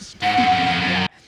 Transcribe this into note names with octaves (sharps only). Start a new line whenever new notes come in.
G#2 F#5
F#2
F2
F2
F#2